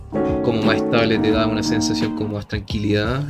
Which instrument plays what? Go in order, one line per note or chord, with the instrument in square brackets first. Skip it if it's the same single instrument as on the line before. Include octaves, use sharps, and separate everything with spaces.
[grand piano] D#3 A3 C#4 F#4
D#3 A3 C#4 F#4
D#3 A#3 D#4
D#3 A#3 D#4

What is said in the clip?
como más estable te da una sensación como más tranquilidad.